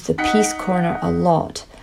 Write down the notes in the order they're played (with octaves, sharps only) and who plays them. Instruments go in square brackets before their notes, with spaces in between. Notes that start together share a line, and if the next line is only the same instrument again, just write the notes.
[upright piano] D#4 F#5 B6